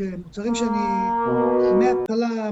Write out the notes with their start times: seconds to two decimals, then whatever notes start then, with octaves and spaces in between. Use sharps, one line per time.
0.47 A#3
1.26 B2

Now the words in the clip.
מוצרים שאני מההתחלה